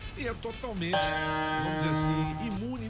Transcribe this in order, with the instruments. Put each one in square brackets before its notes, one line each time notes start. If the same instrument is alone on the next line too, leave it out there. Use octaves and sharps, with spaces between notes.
[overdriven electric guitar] D#3 [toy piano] D5 [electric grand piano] G5